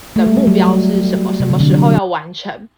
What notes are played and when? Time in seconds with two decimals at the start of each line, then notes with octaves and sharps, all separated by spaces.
0.16 A3
0.27 G3
0.37 G3
0.47 F#3
1.40 C3
1.50 D3
1.60 D3
1.71 F#3